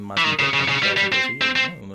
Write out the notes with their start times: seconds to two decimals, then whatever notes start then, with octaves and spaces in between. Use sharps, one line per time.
0.17 E3
0.24 D#3
0.39 C#3
0.54 C#3
0.69 C#3
0.83 G3
0.97 G3
1.12 C4
1.41 C4
1.56 C4